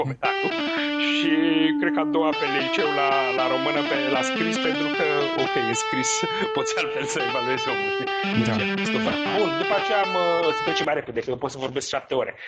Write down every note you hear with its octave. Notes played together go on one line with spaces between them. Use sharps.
G4
E4
D4
E4
D4
A4
G4
E4
E4
G4
G4
E4
D4
E4
D4
C4
A3
C4
D4
G4
E4
E4
G4
A4
G4
A4
A4
G4
G4
G3
A3
G3
G3
A3
C4
D4
G4
E4
G4
A4
G4
A4
A4
G4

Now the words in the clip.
comentariu. și cred că a doua pe liceu la, la română pe, la scris, pentru că, ok, în scris poți altfel să evaluezi omul, știi? Deci da. am fost o Bun, după aceea am să trecem mai repede, că eu pot să vorbesc șapte ore.